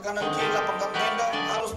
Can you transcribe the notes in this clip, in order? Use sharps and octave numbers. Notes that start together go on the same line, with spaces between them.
D3 D#3 G#3 C4
G4 A4 A#4 C5 D#5 E5
F#4 G4 A#4 B4 D5 F#5
D3 D5 D#5 G#5 A5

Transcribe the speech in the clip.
kanan kiri lapangkan tenda, harus